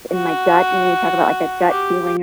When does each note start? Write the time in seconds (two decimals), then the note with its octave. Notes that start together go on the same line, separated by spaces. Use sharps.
0.12 F#4
1.68 G4